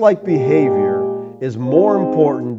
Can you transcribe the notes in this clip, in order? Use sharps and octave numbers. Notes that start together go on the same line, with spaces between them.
A#2 G#3 G4
C4 D#4 G#4 C5